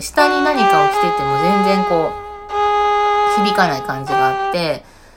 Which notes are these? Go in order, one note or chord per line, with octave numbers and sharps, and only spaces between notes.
F#4
G4
G#4
G#4
G4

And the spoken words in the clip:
下に何かを着てても全然こう、響かない感じがあって、